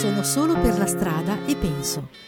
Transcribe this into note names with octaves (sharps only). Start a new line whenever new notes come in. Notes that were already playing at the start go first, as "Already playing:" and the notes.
Already playing: C#3
F3